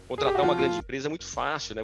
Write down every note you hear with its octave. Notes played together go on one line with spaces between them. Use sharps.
G#4
G4
F#4
F3 F4
F4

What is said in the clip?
Contratar uma grande empresa é muito fácil, né?